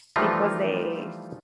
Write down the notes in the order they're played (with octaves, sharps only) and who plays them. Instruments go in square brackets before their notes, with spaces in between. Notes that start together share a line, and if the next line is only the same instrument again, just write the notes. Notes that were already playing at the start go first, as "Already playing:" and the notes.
[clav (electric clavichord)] E3 F3 G3 A3 D#4 F4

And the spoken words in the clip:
tipos de